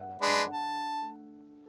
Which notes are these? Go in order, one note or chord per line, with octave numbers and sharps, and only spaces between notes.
G#3 D4 B4
A5